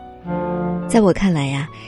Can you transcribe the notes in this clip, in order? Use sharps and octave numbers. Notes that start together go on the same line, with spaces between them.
D2 D3 F3